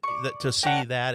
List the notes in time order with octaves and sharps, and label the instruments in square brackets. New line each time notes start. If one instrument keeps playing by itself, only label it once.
[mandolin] D5 C#6
[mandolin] A#3 C#4 D4 [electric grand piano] F#5 G5